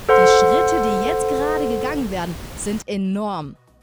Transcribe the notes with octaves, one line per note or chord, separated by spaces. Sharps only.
A4 C5 F#5 C6